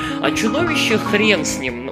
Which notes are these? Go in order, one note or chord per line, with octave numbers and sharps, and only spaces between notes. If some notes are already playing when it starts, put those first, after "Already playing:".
Already playing: D#3 D#6
C#4
D#3 D#6
C#4 D#6
A#2 F6
D#6
C#4
A#2 D#6
G#3 C#6
D#3 C6
C4